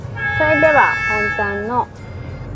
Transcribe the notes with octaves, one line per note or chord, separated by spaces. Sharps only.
A4 G#5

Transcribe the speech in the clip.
それでは、本ちゃんの、